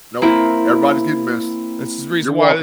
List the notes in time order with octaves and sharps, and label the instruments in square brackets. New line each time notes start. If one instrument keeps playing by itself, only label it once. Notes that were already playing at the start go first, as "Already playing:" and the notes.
[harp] A#3 C4 E4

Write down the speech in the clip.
Nope. Everybody's getting missed. That's the reason You're why walking.